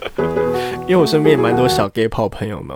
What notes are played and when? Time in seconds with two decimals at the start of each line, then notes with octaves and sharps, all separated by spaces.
0.18 E2 G#4 B4
0.36 G#4 B4
0.45 B2
0.54 F#4
0.71 E2 F#4
0.98 A3 F#4
1.24 F#3 E4 G#4
1.38 E4 G#4
1.51 D#2 F#4
1.65 F#4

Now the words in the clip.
因为我身边也蛮多小 gay 炮朋友们。